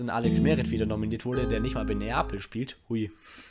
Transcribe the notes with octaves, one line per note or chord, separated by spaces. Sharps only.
D#2 E3 F#3 A3
G#1 C4 G#4 D#6 G6